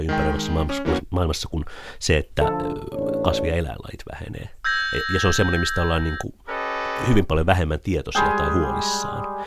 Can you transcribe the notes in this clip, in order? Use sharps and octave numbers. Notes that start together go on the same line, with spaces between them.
D#3 G#3 G5
C#4
E3 A#3 C#4 F#4
D3 F3 A4
A1 D4 C#5
E6 G6 G#6 A#6
C#4 G4 A4 B4 D#5
G3 G#3 G#4 G5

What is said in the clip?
ympäröivässä maailmassa kuin, maailmassa kuin se, että kasvi- ja eläinlajit vähenee. Ja se on semmoinen, mistä ollaan niin kuin hyvin paljon vähemmän tietoisia tai huolissaan.